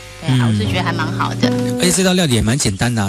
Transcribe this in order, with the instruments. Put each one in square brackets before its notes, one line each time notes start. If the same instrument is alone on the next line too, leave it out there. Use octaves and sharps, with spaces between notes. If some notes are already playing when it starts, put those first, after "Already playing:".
[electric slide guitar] A#2 G3 C#4
[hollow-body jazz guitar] B3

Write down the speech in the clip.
对啊，我是觉得还蛮好的。而且这道料理也蛮简单的。